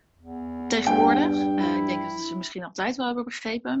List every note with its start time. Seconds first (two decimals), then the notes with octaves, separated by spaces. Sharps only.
0.18 E2
0.87 G2 G5
1.58 E4